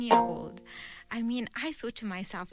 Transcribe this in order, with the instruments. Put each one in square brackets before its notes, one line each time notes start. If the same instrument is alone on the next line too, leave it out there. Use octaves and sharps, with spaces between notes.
[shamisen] F3 A#3 A#5